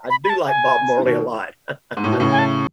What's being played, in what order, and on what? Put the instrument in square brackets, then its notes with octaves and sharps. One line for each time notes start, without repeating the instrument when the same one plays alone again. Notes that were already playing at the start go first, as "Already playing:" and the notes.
[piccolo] B5
B5
A5
G#5
[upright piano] B2 D#3
G#2
A2
B2
A2 C#3
[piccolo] G#5
A5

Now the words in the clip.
I do like Bob Marley a lot.